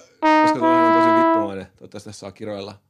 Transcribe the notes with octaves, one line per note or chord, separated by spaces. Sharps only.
D#4
E4